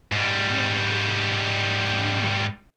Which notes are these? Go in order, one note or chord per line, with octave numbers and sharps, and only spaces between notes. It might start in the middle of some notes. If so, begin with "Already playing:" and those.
G#2 G3